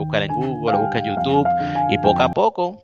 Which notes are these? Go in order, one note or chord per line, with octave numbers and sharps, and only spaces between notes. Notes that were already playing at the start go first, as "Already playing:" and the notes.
Already playing: D#2 D#3 G5
D3 G#5
F5
G3 G5
F2 F5
F5
D3
G#5
F2 G5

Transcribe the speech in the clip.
buscar en Google, buscar en YouTube, y poco a poco,